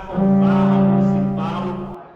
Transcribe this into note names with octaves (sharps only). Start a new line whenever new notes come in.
C#3 G3